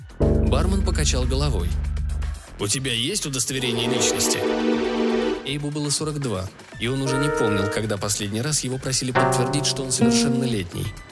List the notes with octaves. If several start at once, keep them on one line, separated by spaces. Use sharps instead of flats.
G1 D2
A#3 D#4 F#4 G4 A4 B4
D#4 A4 A#4
C3 F#3 C4
A#3